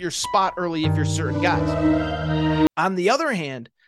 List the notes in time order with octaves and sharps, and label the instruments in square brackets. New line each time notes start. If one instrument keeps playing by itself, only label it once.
[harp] B5
G2 D#3
[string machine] D4 B4
[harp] D#2 [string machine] D#4 E5
[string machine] F5 G6
D#3 D#4 A#5